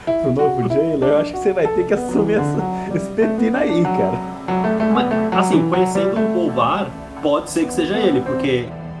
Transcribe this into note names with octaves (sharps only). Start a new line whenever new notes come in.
E4
F#4
E4
D4
F#4
A4
B3
F#3
E3
D3
F#3
G3
A3
B3
D4
D4
F#3
F#3
A3
A3
B3
A3
F#3
E3
F#3
G3
A3
B3
B3
C4